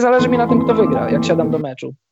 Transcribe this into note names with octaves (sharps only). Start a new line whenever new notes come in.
F2 E3 A3 C6
B5
F2 E3 A3 C6
E6
F2 E3 A3 D6
G5
F2 E3 A3
B2 A3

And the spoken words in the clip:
zależy mi na tym, kto wygra, jak siadam do meczu.